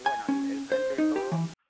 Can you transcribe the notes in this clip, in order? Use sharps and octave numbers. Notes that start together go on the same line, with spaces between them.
G#5
C#4
C5
D#4
G4
E3